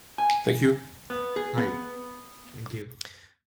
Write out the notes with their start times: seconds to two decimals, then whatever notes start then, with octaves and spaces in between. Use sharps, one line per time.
0.18 G#5
1.10 B3
1.36 G#4
1.58 B3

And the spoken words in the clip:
Thank you. Hi. Thank you.